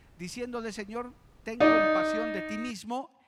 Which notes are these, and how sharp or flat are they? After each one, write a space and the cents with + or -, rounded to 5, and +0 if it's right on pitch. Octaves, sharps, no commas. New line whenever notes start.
D#4 +0 D5 +0